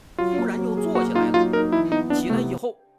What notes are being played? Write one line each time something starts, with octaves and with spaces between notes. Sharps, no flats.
F#3 F4
A#3
F#3
G#4
A#3 F#4
D#4 F4
F#3 F4
D#4 A#4
E3 E4
B3 D#4
B3 D4
C3 A3